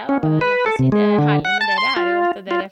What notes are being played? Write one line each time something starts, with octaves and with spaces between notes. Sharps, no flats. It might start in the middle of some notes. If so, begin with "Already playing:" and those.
C#4
D#3
B4
A4
C3
G#3
D3
F#5
A5
C6
F4
F4